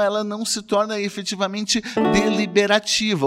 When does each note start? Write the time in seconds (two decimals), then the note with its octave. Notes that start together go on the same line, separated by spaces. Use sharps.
1.97 A3
2.01 D4
2.04 F#4